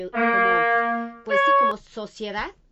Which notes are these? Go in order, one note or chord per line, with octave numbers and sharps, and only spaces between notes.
A#3
C#5